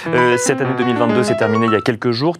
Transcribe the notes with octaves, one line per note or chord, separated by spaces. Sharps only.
E3
B5
B4
C4
B2
F#4
D4
G#3
E5
A#4
C#6
E6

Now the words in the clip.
Euh, cette année 2022 s'est terminée il y a quelques jours.